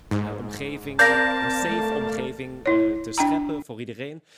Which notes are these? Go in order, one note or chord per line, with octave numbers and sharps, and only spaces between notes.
G#2
C4 A#4 D5 F5 A5 G6 A#6
A3
E4 C#5
D4 G5 A#5